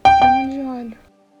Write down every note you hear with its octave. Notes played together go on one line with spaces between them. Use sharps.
G5
G5